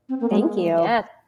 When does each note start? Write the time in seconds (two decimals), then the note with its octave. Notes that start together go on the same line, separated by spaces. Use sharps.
0.09 C4
0.21 A#3
0.30 G#3